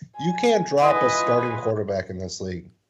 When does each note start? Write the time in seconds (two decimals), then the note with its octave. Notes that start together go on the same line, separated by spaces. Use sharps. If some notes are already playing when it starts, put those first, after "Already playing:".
0.16 G#5
0.82 E4 B4 D#5 G#5
1.14 F4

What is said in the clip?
You can't drop a starting quarterback in this league.